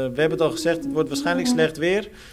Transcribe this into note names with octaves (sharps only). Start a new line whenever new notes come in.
F4
F#4
F4
E4
D#4
E4
C#4
C#4
D4
C4
B3